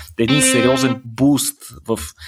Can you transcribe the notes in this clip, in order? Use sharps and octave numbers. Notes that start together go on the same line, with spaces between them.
C4